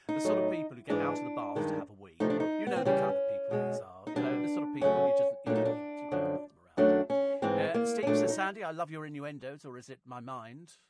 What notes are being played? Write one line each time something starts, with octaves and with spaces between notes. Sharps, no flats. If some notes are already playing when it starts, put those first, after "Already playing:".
D#4
A2 F#3 A3
G#2 E3 G#3 D4
G2 D#3 G#3
E2 C3 F3 A3 D#4
D4
D#4
B3
C4
E2 C#3 E3 G3 C#4
B2 G#3
D#4
B2 G3 D4
F#2 C#3 F#3 A3 C#4
A#2 F#3 A3 D4
D#4
D4
F#2 D3 F3
F#2 D#3 F#3 A3 D4
C#4
G#2 E3 G#3 C4
A#3
C#4
A#2 F#3 A3 D4
D#4